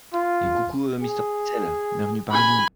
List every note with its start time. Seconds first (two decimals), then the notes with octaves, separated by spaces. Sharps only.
0.13 F4
1.02 G#4
2.31 G#5 B5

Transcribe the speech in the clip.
Et coucou, euh, Mister Pixel, bienvenue parmi nous.